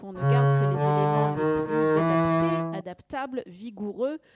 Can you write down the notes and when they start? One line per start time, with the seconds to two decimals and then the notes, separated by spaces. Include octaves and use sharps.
0.17 C#3
0.77 D3
1.38 D#3
1.68 D#3
1.99 E3